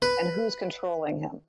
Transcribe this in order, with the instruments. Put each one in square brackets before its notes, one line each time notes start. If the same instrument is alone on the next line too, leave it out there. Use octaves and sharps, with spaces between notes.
[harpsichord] B4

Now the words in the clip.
and who's controlling him?